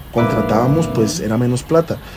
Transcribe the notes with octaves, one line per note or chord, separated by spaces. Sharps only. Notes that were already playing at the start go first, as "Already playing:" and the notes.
A#1 G#2 A#3 B4 E5 D6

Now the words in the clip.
contratábamos pues era menos plata,